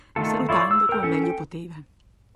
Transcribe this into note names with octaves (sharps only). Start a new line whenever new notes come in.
D#3 A3 F4 A4
E4 F4 C#5 D5
E6
A#4 G5
C#4 A4
G5